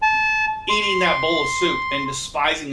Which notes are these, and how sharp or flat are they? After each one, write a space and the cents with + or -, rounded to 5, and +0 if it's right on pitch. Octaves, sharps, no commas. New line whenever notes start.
A5 -25
C6 +0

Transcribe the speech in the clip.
eating that bowl of soup and despising